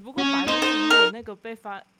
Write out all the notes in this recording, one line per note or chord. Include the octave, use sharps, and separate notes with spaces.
C#4
D#4 C5
C5
A#4